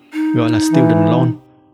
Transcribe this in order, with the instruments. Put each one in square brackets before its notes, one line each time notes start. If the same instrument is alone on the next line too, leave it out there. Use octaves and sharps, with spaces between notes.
[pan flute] D#4
[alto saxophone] E3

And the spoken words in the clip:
gọi là student loan,